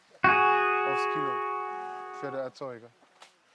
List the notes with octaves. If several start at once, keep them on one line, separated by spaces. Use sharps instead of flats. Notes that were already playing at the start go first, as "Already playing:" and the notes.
F#4 G#4